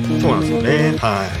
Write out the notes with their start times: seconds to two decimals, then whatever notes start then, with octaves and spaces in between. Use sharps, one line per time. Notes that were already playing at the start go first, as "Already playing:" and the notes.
Already playing: A#2
0.09 D#3
0.29 D#3
0.48 A#3
0.67 D#3